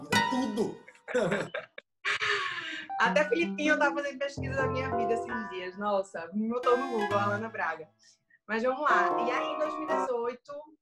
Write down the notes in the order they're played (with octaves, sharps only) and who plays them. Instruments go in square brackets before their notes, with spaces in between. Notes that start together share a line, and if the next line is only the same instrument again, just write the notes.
[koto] B4 A#5
[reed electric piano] G5
F#3
F#6
G3
C#4
E4
[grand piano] F1
F#1 C#3 A4 C6
F4 G4 B4 F5 B5
B5 D6 F#6 G#6 A6
[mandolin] C4 [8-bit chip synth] F4
[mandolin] G#5 B5
[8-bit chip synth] A2 [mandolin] E4 C#6 E6
[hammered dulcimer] F3 F#4 E5 C6
D#3
D#5 D6
D6
F#3 G3 C4